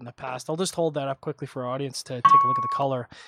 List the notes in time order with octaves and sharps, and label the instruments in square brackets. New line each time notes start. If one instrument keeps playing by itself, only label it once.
[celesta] C#6